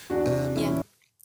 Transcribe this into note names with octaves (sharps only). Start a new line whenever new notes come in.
E2 D4 F#4
C#3 E3 C#4 E4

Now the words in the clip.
Um, ja.